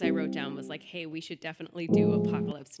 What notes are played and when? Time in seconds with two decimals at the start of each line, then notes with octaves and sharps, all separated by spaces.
0.03 G3 C4 E4 G4
1.89 A2 F3 G#3